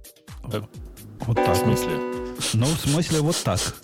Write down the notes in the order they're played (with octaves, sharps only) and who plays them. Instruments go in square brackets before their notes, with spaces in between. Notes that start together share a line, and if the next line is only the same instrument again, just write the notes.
[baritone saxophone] B3 [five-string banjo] D4 C5 G5 [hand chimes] F#4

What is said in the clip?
а, вот так. В смысле? Вот. Ну, в смысле, вот так.